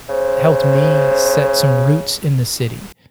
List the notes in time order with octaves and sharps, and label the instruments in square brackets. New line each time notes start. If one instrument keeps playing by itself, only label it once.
[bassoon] C#3 [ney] C5